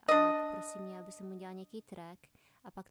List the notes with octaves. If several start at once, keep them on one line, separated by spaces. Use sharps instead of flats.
D4 D#5